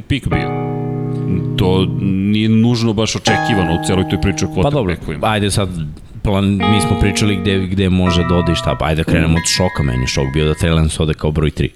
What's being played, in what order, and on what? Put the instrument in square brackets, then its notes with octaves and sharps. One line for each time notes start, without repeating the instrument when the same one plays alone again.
[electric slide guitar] B2 D#3 G#4 D5 F#5 G#5
[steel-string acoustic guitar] D#3 G#5
[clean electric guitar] A#3 G#4
[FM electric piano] B2 E5 B5 D6 E6 A#6
F2 A#2 D#3 C4
B5 G#6 A#6 C7